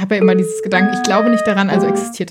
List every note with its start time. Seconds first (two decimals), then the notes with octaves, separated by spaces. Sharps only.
0.21 A4
0.74 B3 G#6
1.13 D#5
1.72 B1 G#3 A#3 G4